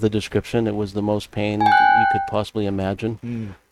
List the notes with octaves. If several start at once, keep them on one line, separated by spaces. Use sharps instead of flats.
G#5
G5
F#6
G5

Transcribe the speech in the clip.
the description. It was the most pain you could possibly imagine.